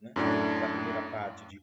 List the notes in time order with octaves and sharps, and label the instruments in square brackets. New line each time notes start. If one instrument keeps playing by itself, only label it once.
[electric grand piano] F#2 A2 D4